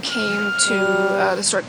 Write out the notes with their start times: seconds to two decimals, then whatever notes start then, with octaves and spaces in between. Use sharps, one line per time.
0.10 F6
0.67 G3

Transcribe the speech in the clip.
came to uh, the Historic